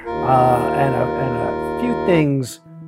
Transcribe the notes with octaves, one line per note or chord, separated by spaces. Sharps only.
D#2 F4 A#4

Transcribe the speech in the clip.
uh, and, a, and a few things